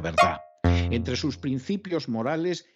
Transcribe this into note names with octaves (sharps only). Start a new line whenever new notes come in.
D#5 F5 C#6
F2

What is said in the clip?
verdad, entre sus principios morales